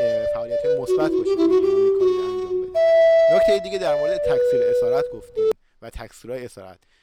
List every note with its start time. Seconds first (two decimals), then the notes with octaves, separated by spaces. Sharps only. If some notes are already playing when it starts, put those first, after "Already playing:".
Already playing: D5
0.50 D5
0.63 B4
0.88 F#4
1.00 E4
1.12 F#4
1.25 G4
1.37 E4
1.50 F#4
1.63 G4
2.00 F#4
2.75 E5
3.86 D5
4.24 B4
5.36 A4